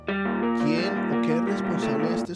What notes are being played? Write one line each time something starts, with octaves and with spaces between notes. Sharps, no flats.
G3
A#2
A#3
A#2
G3
A#2
A#3
A#2
G3
A#2
A3
A#2